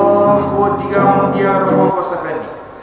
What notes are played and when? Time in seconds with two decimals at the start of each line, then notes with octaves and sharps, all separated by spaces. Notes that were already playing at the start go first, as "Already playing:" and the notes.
Already playing: G#2 F3 A3 C#4 F4
0.25 F2 C#3 G#3
0.96 F1 F2 C#3 F#3 B3
1.69 D3 F#3 B3